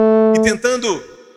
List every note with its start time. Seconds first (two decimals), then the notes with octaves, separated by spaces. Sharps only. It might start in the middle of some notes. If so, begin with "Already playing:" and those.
Already playing: A3